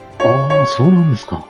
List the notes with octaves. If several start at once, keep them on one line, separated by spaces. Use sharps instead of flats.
C#5
C#5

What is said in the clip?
ああ、そうなんですか。